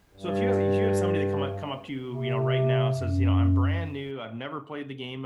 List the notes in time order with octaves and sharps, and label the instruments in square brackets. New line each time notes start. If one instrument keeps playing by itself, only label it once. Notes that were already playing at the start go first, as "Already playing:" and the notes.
[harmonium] G2
[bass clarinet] C3
F#2